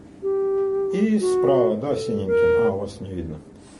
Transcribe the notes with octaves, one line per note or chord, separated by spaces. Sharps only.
G4
F#4
A4
A#4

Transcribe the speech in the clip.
И справа, да, синеньким, а, у вас не видно.